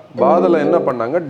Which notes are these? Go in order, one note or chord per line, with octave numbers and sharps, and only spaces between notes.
G3 F4 A#4 C5
C#4 A4 A#4
G4 A#4 C5 D#5 F#5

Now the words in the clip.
பாதலை என்ன பண்ணாங்க?